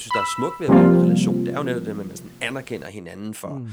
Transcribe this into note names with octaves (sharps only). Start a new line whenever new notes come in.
B5 E6
C3 F3 G3 A#3 C4 F4